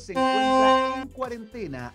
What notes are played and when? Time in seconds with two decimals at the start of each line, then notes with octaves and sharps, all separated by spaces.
0.16 C4